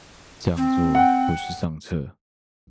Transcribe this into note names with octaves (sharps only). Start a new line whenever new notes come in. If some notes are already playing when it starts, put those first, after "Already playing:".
C4
F#5 G5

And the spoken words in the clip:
这样做不是上策。